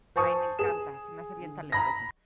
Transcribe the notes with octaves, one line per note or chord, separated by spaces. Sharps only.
C5 G#5 A5 C#6 D#6
G#4 E7
A#5 B5 A#6